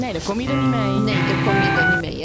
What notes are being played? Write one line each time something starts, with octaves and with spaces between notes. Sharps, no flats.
C3
D3 E3
G4
F#5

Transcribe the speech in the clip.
Nee, daar kom je er niet mee. Nee, daar kom je er niet mee.